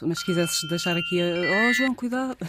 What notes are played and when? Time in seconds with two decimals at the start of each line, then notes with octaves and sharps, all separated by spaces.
0.17 F6
0.28 F6
0.39 E7
0.84 F7
1.18 G7
1.36 D7
1.43 B6
1.53 A6
1.63 C7